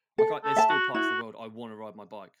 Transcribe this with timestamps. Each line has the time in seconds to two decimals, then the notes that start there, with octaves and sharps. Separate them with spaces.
0.18 A4
0.44 A4
0.56 E5 A5
0.69 F#4
0.94 E4 F#4